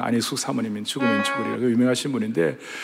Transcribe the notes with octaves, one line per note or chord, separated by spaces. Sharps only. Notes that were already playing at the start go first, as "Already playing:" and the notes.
C#4